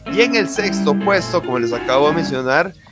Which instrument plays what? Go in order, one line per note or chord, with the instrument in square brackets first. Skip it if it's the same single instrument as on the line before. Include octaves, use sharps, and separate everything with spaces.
[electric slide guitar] A3 C4 C#4
G3 E4 G5
A#2 A3 C4 G#4 A4
F4
D#4 F4 F#4 A4 F#5 G#5
E2 D3 G3 C#4 C#5 G#5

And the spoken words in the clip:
Y en el sexto puesto, como les acabo de mencionar,